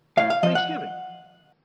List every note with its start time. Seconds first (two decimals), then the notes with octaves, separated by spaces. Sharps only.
0.17 A2 F5
0.30 F5
0.43 F3 D#5
0.55 F#5